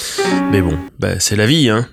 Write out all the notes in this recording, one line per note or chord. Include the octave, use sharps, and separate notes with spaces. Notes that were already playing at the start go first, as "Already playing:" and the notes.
G4
F#3
C#4